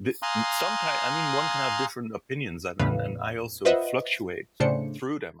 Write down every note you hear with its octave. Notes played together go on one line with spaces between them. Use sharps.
F5 G#5 A#5 C6 D#6 F#6
E2 A2 C#3 B4 F5
F4 B4 C5 D#5 E5 F#5
A2 C#3 D4 C5 C#7